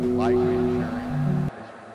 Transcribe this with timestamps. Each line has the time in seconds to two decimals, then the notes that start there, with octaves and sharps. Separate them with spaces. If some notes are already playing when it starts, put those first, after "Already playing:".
Already playing: G2 E3 B3 F#4
0.10 G2
0.26 F#4
0.43 E3
0.60 B3
0.75 F#2
0.92 B3
1.09 D3
1.26 F#3